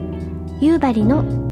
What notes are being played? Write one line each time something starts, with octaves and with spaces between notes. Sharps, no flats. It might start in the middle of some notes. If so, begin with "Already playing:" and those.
Already playing: E2 D#3 F#3 E4
B1 A#2 G#3 C#4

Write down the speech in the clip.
夕張の